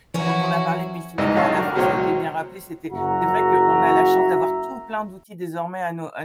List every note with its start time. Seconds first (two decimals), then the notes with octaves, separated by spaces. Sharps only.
0.14 E3 F3 C#4 E4 F#4 A#4 C#5
1.18 E2 G#2 E3 G3 D#5 E6
1.35 B1 C#4 D#4 F5 A5 C#6
1.57 D#3 D4 F#4 A#4
1.75 C#2 B2 F#3 C5 C#5
2.91 F#1 F#4 E5 A#5